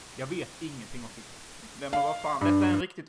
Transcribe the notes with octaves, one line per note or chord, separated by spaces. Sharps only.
F5
G2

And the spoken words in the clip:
Jag vet ingenting om filmen. Nej men vad fan, detta är en riktigt